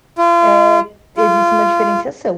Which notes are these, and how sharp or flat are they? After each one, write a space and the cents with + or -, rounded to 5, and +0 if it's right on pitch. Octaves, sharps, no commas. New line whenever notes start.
F4 -35
F4 -25